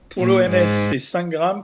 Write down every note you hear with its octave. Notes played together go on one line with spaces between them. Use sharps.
A#2
G#2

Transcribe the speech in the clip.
Pour l'OMS, c'est 5 grammes.